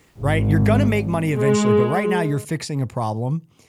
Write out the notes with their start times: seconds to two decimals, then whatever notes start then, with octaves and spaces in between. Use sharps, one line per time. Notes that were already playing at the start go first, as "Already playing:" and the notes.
0.19 G#1
1.33 G#3